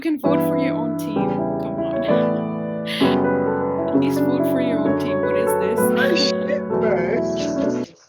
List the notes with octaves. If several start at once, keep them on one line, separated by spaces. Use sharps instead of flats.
G2 E3 B3 E4
E2 C#3 G3 G4
E4
E4
C#5
A2 E3 B3 D5
F#2 C#3 G3 B3 C#5
B4
A4
B4
E4
F#2 C#3 F#3 C#4
D4
E4
D4
D4
F#2 D3 F#3 C#5
C#5
B4
C#5
A4
A4
A2 F#3 B3 B4
C#5
C#5
C#5
E2 B2 F#3 A3 A4
E4
D4
C#4
B2 A3 D4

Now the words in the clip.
can vote for your own team. Come on. At least vote for your own team. What is this? Oh shit, bro.